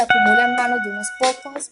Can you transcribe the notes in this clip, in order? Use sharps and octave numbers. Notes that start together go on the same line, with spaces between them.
F#5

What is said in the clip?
acumula en manos de unos pocos,